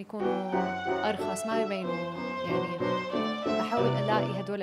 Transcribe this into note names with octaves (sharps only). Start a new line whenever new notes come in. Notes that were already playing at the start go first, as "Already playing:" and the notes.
E3 B3 F#4 G5
F#2 F#3 C4 E4 G4 F#5
F#2 F#3 C4 E4 G4
D3 G3 D4 F#4 A4 E5
D3 G3 D4 F#4 A4
F#2 E3 B3 C5
F#2 E3 B3 C5
B2 F#3 B3 D4 F#4
B2 F#3 B3 D4 F#4 C5
D3 A3 C4 D5
D3 A3 C4 E5
C3 G3 B3 E4 D5
C3 G3 B3 E4